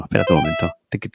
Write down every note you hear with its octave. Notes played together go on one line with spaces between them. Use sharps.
E5
C5
G5
E5